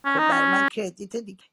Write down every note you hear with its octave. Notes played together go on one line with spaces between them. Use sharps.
C#4
D#4
C#4